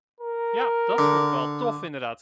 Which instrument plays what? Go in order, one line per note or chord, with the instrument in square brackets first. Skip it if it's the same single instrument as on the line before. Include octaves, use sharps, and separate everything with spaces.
[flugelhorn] A#4
[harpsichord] D3